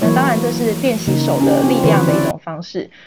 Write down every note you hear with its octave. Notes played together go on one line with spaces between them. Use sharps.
E3 F#3 A#3 E4 C#5
C#3 A#3 D#4
C#4 G4
C4 F4
D3 E3 E4 B4 C#5
E4 D5